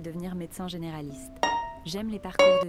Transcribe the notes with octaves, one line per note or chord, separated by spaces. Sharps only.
A#5
C#5